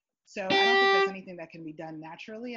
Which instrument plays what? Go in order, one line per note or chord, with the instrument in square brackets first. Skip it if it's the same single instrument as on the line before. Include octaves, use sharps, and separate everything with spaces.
[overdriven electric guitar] G4